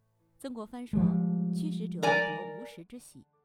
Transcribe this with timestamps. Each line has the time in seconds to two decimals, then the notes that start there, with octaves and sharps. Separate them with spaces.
0.93 F3 G3 G#3
2.03 A#4 D5 G#5